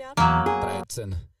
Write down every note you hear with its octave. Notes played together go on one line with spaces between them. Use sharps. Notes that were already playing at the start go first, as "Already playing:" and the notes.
E2 F#3 A#3
G#4